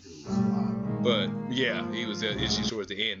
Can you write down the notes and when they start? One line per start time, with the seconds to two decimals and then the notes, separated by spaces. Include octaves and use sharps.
0.24 B1 A2 G3 A3
0.80 A#2 D#3 G#3 A#3
1.24 A#3
1.63 G#2 F3
2.33 C#2 A2 C#3 F#3 G#3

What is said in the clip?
dude was wild. But yeah, he was at issues towards the end.